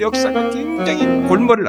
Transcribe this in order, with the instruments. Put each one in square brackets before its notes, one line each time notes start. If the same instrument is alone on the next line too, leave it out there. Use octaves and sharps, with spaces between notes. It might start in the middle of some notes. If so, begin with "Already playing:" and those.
Already playing: [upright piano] D#2 D#3
[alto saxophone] C4
A#3
F#3
[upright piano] F2 C3 F3 A#3 D#4 [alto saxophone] C4
[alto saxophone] C#4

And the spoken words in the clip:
역사가 굉장히 골머리를